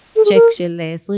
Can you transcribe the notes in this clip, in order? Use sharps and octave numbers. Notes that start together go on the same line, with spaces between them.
A4
G#4
A#4